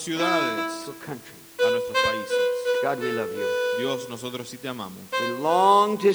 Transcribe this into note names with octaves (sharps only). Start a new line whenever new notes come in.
E4
B4
C5
B4
B4
A4
B4
C5
B4